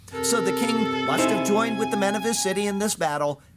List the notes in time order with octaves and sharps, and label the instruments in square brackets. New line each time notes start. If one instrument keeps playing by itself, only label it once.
[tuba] C3 [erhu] A4 [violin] A#4
[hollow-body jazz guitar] D#4 E4 C5 [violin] G#5